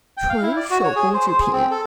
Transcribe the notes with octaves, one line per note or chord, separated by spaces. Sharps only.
G5
F5
E4
D5
F#4
C#5
G#4
C5
C5
G#4
C4
A4